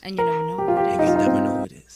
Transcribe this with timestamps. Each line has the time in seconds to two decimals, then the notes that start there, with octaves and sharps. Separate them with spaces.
0.18 A#4
0.58 G4
0.68 F4
0.77 G4
0.99 D#4
1.07 F4
1.16 D#4
1.26 C4